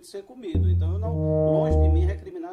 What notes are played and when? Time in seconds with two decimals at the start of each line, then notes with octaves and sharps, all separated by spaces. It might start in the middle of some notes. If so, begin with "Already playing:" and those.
0.55 F2
1.05 D#3
1.70 D#2